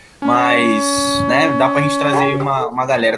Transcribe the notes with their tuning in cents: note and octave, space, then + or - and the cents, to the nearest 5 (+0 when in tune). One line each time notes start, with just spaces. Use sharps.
C#4 +25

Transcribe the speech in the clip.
Mas, né, dá pra gente trazer uma, uma galera.